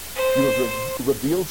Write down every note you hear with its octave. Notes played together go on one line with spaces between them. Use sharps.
C5